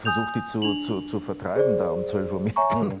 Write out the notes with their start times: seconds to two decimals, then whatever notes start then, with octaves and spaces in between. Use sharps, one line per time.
0.05 G#5 D#6 G6 F7
0.62 D4 F7 F#7
1.56 G#4 C5 D5
2.56 C#5 E5 G#5 A#5 C#6